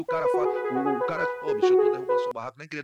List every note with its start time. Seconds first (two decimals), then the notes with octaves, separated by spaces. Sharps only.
0.08 B4
0.24 B4
0.34 F#4
0.45 G#4
0.55 B4
0.65 G#4
0.75 F#4
0.85 G#4
1.01 B4
1.16 B4
1.47 G#4
1.62 F#4
1.78 G#4
2.09 B4